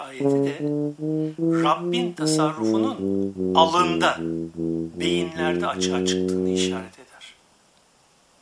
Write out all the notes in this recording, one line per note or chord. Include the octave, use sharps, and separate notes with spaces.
C#3
D3
D#3
E3
F3
D#3
A2
G2
F#2
E2
E2
E2
F2
F2
F#2